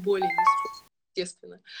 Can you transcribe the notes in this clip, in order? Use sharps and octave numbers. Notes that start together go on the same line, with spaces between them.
G5
C7
A5
C#6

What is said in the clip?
более не естественно.